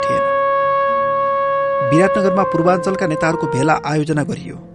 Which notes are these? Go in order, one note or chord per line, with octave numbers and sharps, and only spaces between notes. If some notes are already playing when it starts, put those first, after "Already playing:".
Already playing: C#5
C5
A#4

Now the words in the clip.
थिएन। विराटनगरमा पूर्वाञ्चलका नेताहरूको भेला आयोजना गरियो